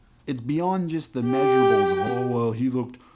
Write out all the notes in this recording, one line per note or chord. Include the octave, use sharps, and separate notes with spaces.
G4 G5